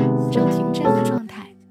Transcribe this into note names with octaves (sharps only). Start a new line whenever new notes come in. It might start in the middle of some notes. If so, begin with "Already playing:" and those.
Already playing: C3 D#3 G#3 B3
E3 G3 B3
B2 G#3 C#4 A4 A5